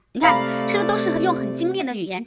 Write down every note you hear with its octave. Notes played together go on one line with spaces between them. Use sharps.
C3 A3 D5 F5 A#5 B5